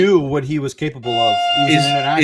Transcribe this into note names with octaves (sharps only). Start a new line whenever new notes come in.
F5